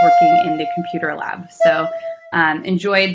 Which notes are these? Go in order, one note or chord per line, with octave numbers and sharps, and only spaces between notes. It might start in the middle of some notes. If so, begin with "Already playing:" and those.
Already playing: F5
E5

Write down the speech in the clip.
working in the computer lab. So um, enjoyed